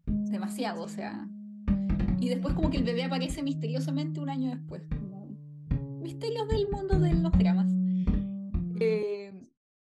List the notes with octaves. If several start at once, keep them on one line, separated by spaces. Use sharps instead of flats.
G#3
G3
E3
F3
F#3
F3
E3
F3
D#3
D3
C#3
D3
D3
D#3
F3
F#3
F#3
G3
F3